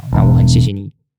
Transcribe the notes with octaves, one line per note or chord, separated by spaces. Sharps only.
E1